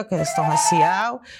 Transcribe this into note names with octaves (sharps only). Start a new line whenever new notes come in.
E5
F5
G5
A5
A#5
A5
A#5
A5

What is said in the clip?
a questão racial